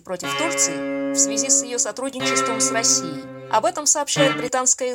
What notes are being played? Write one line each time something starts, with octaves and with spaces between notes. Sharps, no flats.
C#3 C#4
C3 C4
D3 D4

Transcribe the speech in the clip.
против Турции в связи с ее сотрудничеством с Россией. Об этом сообщает британское